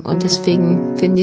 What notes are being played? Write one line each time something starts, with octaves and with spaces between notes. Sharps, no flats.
F#3
F#3
B2
C#3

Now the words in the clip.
Und deswegen finde